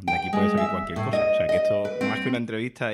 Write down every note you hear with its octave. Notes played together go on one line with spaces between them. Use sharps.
G5
G#3
E5
A2
D#5
D#5
B4
C4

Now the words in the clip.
de aquí puede salir cualquier cosa. O sea, que esto, más que una entrevista,